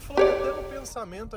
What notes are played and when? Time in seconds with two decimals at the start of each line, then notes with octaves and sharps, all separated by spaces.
0.17 G4 C#5 D5